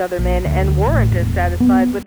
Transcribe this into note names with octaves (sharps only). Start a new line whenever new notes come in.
A#1
D2
A1
E1
B3